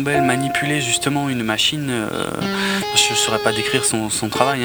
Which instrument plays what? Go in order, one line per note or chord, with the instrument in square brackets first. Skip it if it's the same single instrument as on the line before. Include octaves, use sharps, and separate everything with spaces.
[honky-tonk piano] F4
[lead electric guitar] G3
G#4
A4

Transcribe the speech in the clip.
Bell manipuler justement une machine, euh, je ne saurais pas décrire son, son travail,